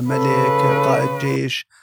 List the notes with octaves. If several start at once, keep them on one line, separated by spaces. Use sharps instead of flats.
C#3 A4 B4